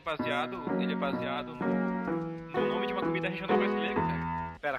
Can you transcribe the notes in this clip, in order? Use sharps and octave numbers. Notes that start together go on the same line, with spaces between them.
B2
F#3 A#3 C#4
B2
F#3 A#3 C#4
E3
G#3 B3 F#4
E3
G#3 B3 F#4
E2